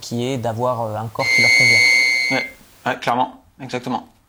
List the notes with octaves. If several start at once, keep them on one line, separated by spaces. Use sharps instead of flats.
C7 C#7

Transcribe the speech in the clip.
qui est d'avoir euh, un corps qui leur convient. Ouais, clairement, exactement.